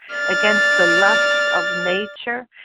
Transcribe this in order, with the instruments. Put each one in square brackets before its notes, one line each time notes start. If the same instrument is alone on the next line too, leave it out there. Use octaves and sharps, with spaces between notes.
[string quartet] D5 F6 A6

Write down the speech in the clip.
against the lusts of nature,